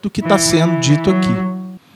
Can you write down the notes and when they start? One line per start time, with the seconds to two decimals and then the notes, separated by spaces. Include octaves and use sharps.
0.23 E3
0.65 E3
1.07 F#3